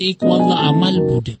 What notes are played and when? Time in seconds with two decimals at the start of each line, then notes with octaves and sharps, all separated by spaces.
0.21 B2 G#3 B3 D4 D#5
0.39 G#5
0.58 C#3 E3 A3 C4 D#4 A5
0.93 F#2 D#3 F#3 A#3